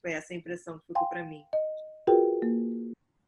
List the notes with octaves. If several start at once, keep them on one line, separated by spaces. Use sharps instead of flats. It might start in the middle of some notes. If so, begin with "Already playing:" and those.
F5 G5 G#5 C6
D#5
F4 F#4 G#4 A#4 B4 G5
A#3